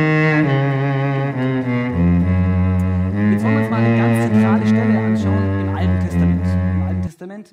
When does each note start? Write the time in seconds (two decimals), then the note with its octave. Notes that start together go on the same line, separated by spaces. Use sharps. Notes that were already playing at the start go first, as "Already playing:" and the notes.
Already playing: D#3
0.47 C#3
1.36 C3
1.66 B2
1.95 F2
2.25 F#2
3.14 G#2
3.43 A2
3.73 A#2
4.32 A2
4.62 A2
5.22 G2
5.81 F#2
6.10 F2
6.40 F#2